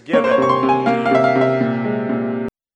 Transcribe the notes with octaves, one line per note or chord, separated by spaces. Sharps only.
A#3 C#5
C5
C#5
C3 C#6
C6
C3
G#5
A#3 F5
F5
C3 E5
F5
C3
E5
A#2
G#3
A#2